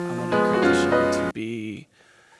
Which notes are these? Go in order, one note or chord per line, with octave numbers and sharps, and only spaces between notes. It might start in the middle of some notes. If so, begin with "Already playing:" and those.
Already playing: F3
F3
G#3 B3
F#4
F#2 C#4 F4
B4 D#5